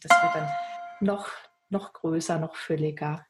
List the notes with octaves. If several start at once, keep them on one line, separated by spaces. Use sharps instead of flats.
F5 C6 F6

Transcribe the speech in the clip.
Das wird dann noch, noch größer, noch fülliger.